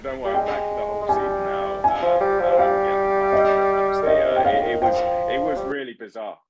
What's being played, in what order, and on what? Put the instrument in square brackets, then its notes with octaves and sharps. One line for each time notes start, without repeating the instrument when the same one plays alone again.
[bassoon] G3
[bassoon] G#3 [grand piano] G5
[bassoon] G#3
[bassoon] G3 [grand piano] G#5
[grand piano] G#5
[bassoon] F3
G3
F3
F3
[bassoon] G3 [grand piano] F5
[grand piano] D#5
[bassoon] D#3 [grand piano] D#5
[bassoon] C#3
C3
[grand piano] G5
[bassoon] C#3 [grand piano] F5
[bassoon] D#3
[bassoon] F3 [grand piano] G5
[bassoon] G3